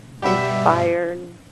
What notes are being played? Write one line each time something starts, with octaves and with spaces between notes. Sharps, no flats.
G2 B2 G3 G4 D5 E5 F#5 B5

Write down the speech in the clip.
inspired,